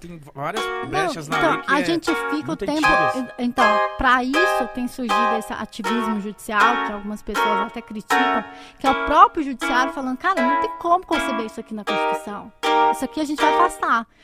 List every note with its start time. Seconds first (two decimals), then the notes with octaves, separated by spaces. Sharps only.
0.57 A#3 C#4 F#4
1.32 A#3 C#4 F#4
2.07 A#3 C#4 F#4
2.83 G4 C5 D#5 G#5
3.58 G4 C5 D#5 G#5
4.34 G4 C5 D#5 G#5
5.09 G4 C5 D#5 G#5
5.84 A3 C#4 F#4 A#4
6.60 A3 C#4 F#4 A#4
7.35 A3 C#4 F#4 A#4
8.10 A3 C#4 F#4 A#4
8.86 A#3 C#4 E4
9.62 A#3 C#4 E4
10.37 A#3 C#4 E4
11.13 A#3 C#4 E4
11.87 A#3 D#4 G4 A#4
12.63 A#3 D#4 G4 A#4
13.38 A#3 D#4 G4 A#4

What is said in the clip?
Tem várias brechas na então, lei que a é gente fica o tempo. Antigas. Então, para isso tem surgido esse ativismo judicial, que algumas pessoas até criticam, que é o próprio judiciário falando, cara, não tem como conceber isso aqui na Constituição. Isso aqui a gente vai afastar.